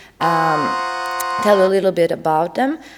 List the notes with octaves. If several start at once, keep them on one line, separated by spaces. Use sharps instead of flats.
F4 C5 F#5 A#5 C#6 D#6